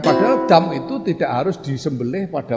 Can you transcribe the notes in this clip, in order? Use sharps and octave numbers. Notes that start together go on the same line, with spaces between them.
C4 E4 F#4